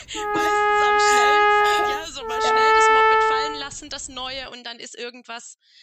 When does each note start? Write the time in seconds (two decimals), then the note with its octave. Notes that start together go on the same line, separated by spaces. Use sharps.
0.16 G#4
2.22 A4